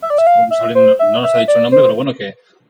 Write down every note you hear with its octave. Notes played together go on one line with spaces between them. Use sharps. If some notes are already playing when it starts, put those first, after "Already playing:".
E5
D5
E5
F5
E5
C5
E5
E5
D5
C5